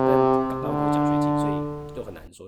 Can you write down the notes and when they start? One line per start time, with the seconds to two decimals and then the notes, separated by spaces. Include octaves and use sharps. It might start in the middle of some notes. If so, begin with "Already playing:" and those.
Already playing: C3
0.63 D3